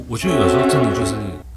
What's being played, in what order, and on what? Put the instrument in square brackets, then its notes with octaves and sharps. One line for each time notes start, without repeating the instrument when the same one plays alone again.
[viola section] C4 C#4 F#4 A4 E5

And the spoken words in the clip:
嗯、我觉得有时候真的就是